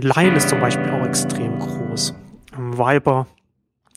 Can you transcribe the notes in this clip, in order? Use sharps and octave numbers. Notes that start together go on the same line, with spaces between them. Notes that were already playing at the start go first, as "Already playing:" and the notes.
E2 G2 C#3 B3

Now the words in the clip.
Lion ist zum Beispiel auch extrem groß. Ähm, Viber,